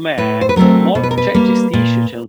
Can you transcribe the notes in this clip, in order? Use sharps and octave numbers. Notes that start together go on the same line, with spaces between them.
A2 B4
C5
B4
F#3 A3 C4 A#4
B2 C5
B4
A#4
B4
G3 A#3
A#2